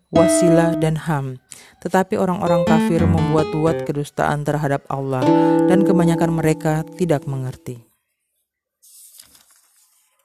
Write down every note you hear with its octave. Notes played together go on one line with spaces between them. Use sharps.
D#4 E5
C5
A3
F#2
D3
G#4
C3
E3 D4